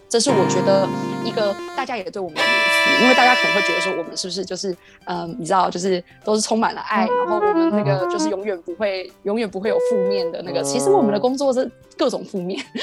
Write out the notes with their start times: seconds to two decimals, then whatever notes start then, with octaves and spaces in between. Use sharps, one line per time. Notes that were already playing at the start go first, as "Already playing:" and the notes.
0.29 A#2 D3 G3 A3 A#3 C4 F4 A#4
2.36 E4 D5
6.95 A3
7.08 B4
7.26 F4
7.41 G#4
7.54 E4
7.71 G#3
7.84 C#3
7.99 F4
8.18 D#4
9.68 B4
10.47 C#3